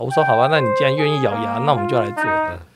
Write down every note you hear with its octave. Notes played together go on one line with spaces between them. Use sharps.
G5
C5
G#4
A#3
F4
D#4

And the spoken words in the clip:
我说好吧，那你既然愿意咬牙，那我们就来做。嗯、